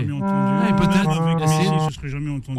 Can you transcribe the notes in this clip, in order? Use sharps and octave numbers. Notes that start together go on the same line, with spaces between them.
G3
D#3
E3
D#3
D#3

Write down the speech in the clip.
jamais entendu. Ouais, peut-être, même avec. Messi, ce serait jamais entendu.